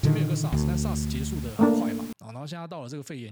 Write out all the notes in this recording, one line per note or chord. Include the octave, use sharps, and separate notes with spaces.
A#2 D3 D#3
D2
A3 A#3 D4